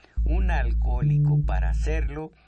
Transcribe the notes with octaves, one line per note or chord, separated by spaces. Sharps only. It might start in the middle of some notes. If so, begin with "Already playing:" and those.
A1
D3
A1